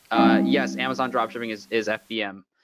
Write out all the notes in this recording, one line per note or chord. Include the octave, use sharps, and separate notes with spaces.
G3 G#3 C4 C#4 E4